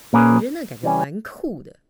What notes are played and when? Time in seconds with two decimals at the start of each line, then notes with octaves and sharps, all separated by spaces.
0.13 A#2 A#3 C#4 G#4 B4
0.83 E3 G3 C#4